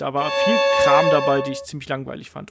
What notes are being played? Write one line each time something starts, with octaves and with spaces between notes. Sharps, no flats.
C#5 A5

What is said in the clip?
Da war viel Kram dabei, die ich ziemlich langweilig fand.